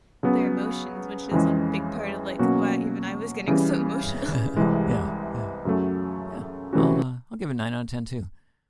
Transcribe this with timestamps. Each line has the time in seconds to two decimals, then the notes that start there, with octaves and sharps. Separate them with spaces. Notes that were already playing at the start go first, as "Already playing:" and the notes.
0.23 C#3 F#3 B3
1.31 F2 C#3 E3 G#3
2.39 B2 F#3 A#3 C#4 F#4
3.47 C#3 E3 G3
4.56 C2 C3 E3 G#3
5.65 F#2 C#3 F#3 A3
6.73 C3 E3 A3 C#4 F#4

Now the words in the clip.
their emotions, which is a big part of like why even I was getting so emotional. yeah, yeah, yeah. I'll uh, I'll give it a nine out of ten too.